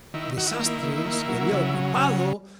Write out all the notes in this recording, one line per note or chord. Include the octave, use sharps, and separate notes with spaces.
D#3 E4
D#3 F#4
E4
A#3
E4
D#3
A#3
F#3
C#3
F#3
C#3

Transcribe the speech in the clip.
desastres y había ocupado